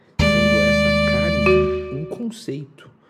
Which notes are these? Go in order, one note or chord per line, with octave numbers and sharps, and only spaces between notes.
D#2 G3 G#3 D5
F#4